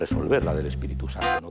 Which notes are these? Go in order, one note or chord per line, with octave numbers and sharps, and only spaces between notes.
D#1 A2 C4
C2 F#3
B3 C4 F4